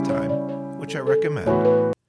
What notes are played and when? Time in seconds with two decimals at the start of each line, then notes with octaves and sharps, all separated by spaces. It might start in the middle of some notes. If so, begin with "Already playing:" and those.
Already playing: C#3 G3 C#4 E4 G4
0.10 C#5
0.29 D5
0.49 C#5
0.88 A4
1.07 A4
1.45 A2 E3 B3 F#4 C#5
1.65 B4